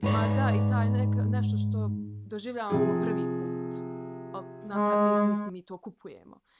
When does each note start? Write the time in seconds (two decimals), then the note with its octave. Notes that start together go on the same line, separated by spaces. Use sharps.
0.03 G#2 B4 C#5 D5
2.70 C3 F3 G#4
4.73 G#3